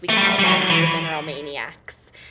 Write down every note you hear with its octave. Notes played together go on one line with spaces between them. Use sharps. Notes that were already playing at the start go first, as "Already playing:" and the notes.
A3
G3
G3
F#3
E3